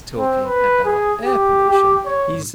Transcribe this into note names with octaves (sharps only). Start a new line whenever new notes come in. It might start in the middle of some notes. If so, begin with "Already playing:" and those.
C4
B4
G#4
G4
G4
C#5